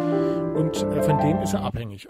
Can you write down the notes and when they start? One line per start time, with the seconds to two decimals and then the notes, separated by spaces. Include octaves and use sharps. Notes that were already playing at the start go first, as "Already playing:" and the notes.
Already playing: E3 D4 F4
0.12 E4 G4
0.33 E3
0.55 A4 C5
0.76 G2 A4 C5
0.98 C5 E5
1.09 A5
1.19 G2 E5 G5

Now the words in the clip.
und äh, von dem ist er abhängig.